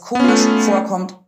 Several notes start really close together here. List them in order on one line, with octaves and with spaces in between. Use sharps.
B3 C#4 F4 A3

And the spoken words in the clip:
komisch vorkommt,